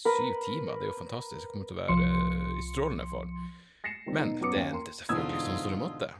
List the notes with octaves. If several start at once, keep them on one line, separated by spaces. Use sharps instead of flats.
A#4 B4
C2 F3 C6 C#7
A6 A#6 C7 C#7 E7
D#3 G3 C4
B2 D#4
F#2 F#3 B3 D6 D#6 C#7
D#2 C#4 G5
A#4 C6
G#2 B2 D3 E3 F4 D#6 E6 G#6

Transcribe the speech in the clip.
syv timer. Det er jo fantastisk. Jeg kommer til å være uh, i strålende form. Men det endte selvfølgelig sånn som det måtte.